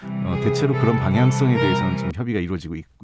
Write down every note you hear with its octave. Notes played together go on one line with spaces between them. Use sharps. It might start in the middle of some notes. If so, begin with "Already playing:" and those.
Already playing: C3 E3 G3
G#4
A4
A4
A#4